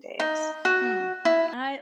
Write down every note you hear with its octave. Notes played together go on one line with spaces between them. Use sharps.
D#4
F#4
E4